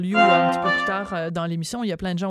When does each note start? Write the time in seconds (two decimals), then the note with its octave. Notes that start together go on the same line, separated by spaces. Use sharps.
0.15 F3 C4 F5
0.65 D5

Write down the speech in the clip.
Liu un petit peu plus tard euh, dans l'émission, il y a plein de gens